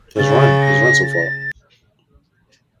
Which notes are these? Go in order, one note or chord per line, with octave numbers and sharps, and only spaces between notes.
C#3 A6
A#6
A6
A#6
A6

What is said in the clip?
his run his run so far?